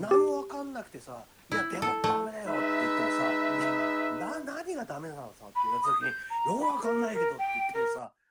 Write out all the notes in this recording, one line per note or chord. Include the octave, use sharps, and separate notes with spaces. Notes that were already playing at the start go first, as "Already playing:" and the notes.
G4
E4
A4
A3
G#3 D#4 B4 E5
B5
D#6
G6
A#5
B5
A#4
A#4
G5
A#4